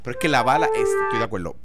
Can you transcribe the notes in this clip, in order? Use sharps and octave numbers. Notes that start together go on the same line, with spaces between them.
C5
A5
A4
G4
A5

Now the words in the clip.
Pero es que la bala, este, estoy de acuerdo.